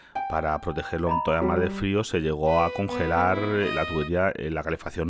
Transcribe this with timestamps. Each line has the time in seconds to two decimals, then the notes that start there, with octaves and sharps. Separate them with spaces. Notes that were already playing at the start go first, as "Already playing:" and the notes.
0.15 G5 G#5
1.07 D#5 A#5 B5
1.41 G3 F#4 G4 C#5
2.47 B4
2.90 B3
3.31 E4
3.65 D#5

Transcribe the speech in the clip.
para protegerlo todavía más de frío, se llegó a congelar la tubería, eh, la calefacción